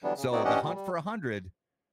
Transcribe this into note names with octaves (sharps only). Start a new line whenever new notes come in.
D3 E3 F#3 G3 B3 D4
C#3
B3 C4 D#4 E4 F#4 D5
E3 C#4 D4 G4 D#5 F#5
A#2 G3
G3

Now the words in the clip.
So the hunt for 100